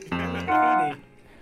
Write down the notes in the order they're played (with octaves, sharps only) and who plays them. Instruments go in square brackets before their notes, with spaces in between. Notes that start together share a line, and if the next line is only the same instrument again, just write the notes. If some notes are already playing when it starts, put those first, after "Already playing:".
[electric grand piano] F2 E7
[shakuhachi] D#4 [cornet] F4 [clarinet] F#5 [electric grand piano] C#7